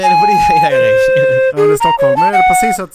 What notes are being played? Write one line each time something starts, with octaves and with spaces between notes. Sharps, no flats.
G#5
C5
G#4
A#5
C#5
A5
F#5